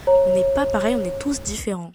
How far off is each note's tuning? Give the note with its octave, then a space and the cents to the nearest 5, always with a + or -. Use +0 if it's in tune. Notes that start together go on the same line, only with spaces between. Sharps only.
C#5 -25 A#5 +0